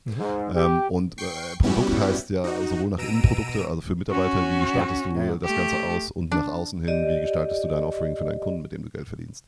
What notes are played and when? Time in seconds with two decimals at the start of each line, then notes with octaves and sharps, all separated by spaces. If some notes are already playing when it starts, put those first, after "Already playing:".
0.18 G#2
0.55 G4
1.18 G5 C#6 C7
1.63 G3 B3 C#4 E4 F#4 G4
2.44 D#4 F#4
2.98 B2 A#5 E6 D7 D#7
4.10 C#4 F#4
5.44 A3 G4
6.32 D4
6.88 G4 D5 D#5